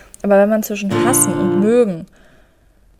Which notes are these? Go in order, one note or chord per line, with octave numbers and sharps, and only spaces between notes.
A#2 D3 F3